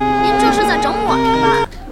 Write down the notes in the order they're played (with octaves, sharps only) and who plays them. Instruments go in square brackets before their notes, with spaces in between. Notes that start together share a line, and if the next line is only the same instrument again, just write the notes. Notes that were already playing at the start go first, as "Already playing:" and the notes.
Already playing: [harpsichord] C3 [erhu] G#4
[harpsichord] C3
A#2
A#2
[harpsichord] C3 [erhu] A#4
[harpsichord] D#3
C#3